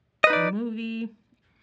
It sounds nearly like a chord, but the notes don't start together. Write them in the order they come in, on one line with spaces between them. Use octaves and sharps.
D#5 B4 D#4 D5